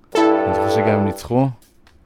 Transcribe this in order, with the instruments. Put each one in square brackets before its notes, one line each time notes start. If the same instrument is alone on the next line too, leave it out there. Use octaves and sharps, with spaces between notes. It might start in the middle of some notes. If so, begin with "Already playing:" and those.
[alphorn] G2 [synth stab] E4 A4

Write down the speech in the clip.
אני זוכר שגם הם ניצחו,